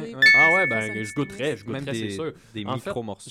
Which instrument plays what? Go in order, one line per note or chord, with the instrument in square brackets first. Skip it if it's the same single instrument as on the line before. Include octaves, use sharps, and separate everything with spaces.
[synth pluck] A6 C#7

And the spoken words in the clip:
Ouais, ouais. pour que Ah ouais, ben, je goûterais, je goûterais, c'est des, sûr. des En fait, micro-morceaux.